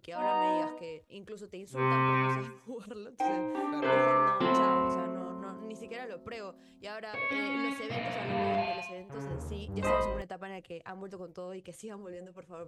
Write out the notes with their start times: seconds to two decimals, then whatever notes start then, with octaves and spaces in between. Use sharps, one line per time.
0.16 B3 D#4 D#5 A#5
1.72 C3
3.20 D#4 C5 G5
3.55 D4 G4
3.82 C3 D4 B4 C5
4.40 F#3 A3 C4 B5
7.14 C#5
7.31 C#4
7.90 B1 A#3
8.28 G2
8.55 F5 A5
9.09 C#3
9.30 D#2
9.68 G2
9.83 B1 C5 D#5 B5
9.98 G#1